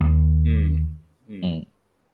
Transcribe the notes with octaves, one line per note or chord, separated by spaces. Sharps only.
D#2